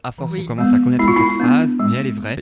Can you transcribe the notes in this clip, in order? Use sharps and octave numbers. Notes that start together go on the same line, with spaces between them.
E3
G#3 B3
G#3 E4
F4
E4
B3 D4
G#3